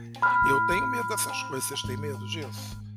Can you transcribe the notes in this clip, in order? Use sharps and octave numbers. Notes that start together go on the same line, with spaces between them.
B5 F6